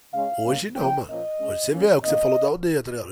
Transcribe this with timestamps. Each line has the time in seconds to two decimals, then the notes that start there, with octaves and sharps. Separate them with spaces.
0.13 C#3 G#3 C#4 F5
0.45 C#3 G3 A#3 C#4
0.76 F3 A#3 C#4 G5
1.08 A#2 F3 A#3 C#4 D#5
1.40 C#3 G#3 C#4
1.72 F3 A#3 C#4
2.03 C3 D#3 A#3 D#5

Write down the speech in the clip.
Hoje não, mano. Hoje você vê, é o que você falou da aldeia, tá ligado?